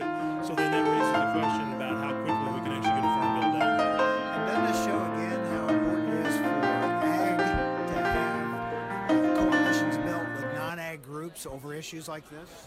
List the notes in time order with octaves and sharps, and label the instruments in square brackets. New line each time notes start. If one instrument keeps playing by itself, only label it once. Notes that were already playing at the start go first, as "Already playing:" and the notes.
[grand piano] D#3 F4
D#3
D#3
D#3 G4
D#3 A4
A4
A3 C5
A2 F5
A2
A5
A2
C4
A2
C4
A2 A5
F3
A2
A2 G5
A2 A#5
A2 A5
D#3 G5
A3 F5
C4 D#5
C4 C5
C4
A3
A2 F4
C4
A2
A3
C4
A2
A#2 D#4
A#2
A3
A3 D4
C4 F4
A#2 G4
F3 F4
A#2 D#4
F3 F4
F3 G4
C4
F3
A#2 F4
G4
A#3 F4
A#2
A#3
A#3
G3
C4 D#4
C4 F4
D#4
A#2 D4
A#2 D4
A#2
A#2
A#2
C4